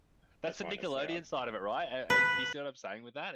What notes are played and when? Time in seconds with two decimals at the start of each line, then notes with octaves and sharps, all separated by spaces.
2.10 B4